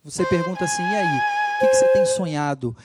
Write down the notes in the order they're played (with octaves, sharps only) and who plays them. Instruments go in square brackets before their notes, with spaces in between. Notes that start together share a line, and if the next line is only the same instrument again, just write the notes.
[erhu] C5
G#5
[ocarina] C5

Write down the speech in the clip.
Você pergunta assim, e aí? O que, que você tem sonhado?